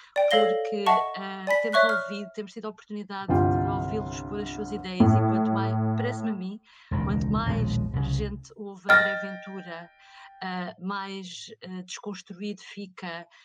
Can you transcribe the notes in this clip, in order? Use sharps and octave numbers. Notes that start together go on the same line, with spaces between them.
D5 G5
A4 C#5 F5 A#6 G7
D#5 E5 F#5 A5 C#6
D5 G#5 B5 B6
C#5 E5 C#6 F#6 B6
F6
G1 C2 F4 G5
A2
E1 C#2 D#3
A#1 D#2 B2 G#3
C2 C#3
D#5 G5 F6 A6 A#6